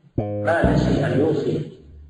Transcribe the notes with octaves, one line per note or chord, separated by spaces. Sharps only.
G#2
B1
G#2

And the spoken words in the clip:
ما نسي أن يوصي